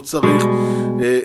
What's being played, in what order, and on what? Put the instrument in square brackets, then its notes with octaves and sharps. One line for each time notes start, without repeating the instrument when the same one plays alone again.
[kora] B2 G3 G#3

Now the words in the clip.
צריך אה,